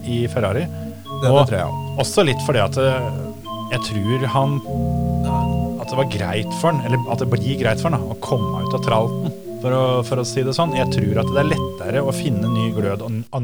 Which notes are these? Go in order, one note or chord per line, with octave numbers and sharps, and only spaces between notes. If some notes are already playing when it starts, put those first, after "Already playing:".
Already playing: F#2 D#3 A3
F#2 C#3 A3 C#6
A#5
F#2 C#3 A3 A5
A#5
A2 A3 C6
C#6
C6
D#2 C#3 F3 A#3
A#5
A2 F3 A3 A5
A#5
F2 C3 F#3 A3
C3 F#3 A3 C6
A#2 A3
F2 C3 F#3 A5
C6
A#2 F3 A3
C#6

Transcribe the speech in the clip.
i Ferrari. det, det Og- tror jeg òg. Også litt fordi at eh, jeg tror han At det var greit for han, eller at det blir greit for han, da, å komme ut av tralten, for å, for å si det sånn. Jeg tror at det er lettere å finne ny glød og, og